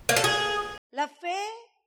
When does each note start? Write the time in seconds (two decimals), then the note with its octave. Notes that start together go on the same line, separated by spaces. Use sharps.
0.09 A#3
0.16 A4
0.24 G#4